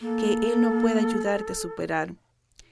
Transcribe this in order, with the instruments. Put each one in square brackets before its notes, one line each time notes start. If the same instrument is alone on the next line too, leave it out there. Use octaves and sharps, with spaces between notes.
[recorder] A#3 [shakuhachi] A4